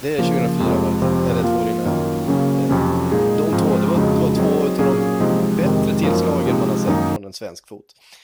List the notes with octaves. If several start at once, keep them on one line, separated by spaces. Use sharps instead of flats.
C#3 F3 A#3
F2 C3 F3 G#3
F2 C3 F3 C4
F3 A#3 F4
F#2 D#3 A#3 F4
C#3 F#3 A#3 C#4
F2 C3 F#3 C#4
A#2 G#3 D#4 G#4
G#2 F3 G#3 C4
F2 C#3 G#3 D#4 F#4
F#3 C4 D#4 G#4
A#2 F#3 A#3 C#4 G#4
C3 F3 G#3 D#4
F2 C3 D#3 G#3
F#2 F3 A#3 D#4 A#4
C3 F3 G#3 D#4
F#2 D#3 A#3 D#4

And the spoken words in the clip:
Det är 2004 året innan, ja. eller två år innan. Eh, de två, det var, det var två av de bättre tillslagen man har sett från en svensk fot